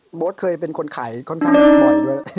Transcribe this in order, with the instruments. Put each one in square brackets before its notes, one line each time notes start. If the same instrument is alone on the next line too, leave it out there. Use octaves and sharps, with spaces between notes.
[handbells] D4
C#4
D5
D#4